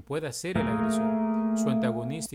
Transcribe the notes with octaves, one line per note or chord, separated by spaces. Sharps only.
A3 A#3 G#4 A#4